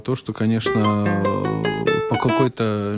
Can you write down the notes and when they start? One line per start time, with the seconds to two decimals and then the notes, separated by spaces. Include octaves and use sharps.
0.66 G4
0.84 C6
1.06 F3
1.25 C5
1.45 F#4
1.65 G#4
1.87 A4
2.14 F#5
2.28 E4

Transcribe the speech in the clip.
то, что, конечно, по какой-то